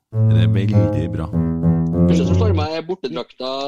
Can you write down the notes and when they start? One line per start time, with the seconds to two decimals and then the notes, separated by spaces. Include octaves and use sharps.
0.13 A2
0.72 G#2
1.33 E2
1.63 E2
1.93 F2
2.23 F#2